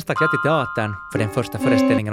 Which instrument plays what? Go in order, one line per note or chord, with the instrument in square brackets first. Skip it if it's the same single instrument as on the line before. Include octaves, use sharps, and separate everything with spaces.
[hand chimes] C6 D#6 F6
D4 G4
[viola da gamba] C4 C#5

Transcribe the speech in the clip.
stack jag till teatern för den första föreställningen